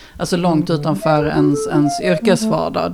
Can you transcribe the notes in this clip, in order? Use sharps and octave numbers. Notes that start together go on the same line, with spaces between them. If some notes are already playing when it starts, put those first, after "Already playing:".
F3
D3
G3
E5
A#4
F#4
A4
F4
F5
D#5
A#3
A3